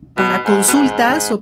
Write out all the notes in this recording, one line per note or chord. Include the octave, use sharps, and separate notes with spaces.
B2
G#2
B2
G#2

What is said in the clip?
para consultas o